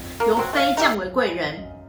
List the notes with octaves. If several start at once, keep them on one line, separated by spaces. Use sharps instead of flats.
A#3
F#3 C4 F#4
A3 F5
D#4 G4 E5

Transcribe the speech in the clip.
由妃降为贵人。